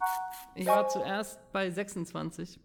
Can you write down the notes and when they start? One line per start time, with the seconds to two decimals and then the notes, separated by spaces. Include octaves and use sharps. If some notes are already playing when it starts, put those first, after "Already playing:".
Already playing: F#5 A#5 C#6 F#6
0.66 C5 D#5 G#5 C#6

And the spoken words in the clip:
Ich war zuerst bei 26.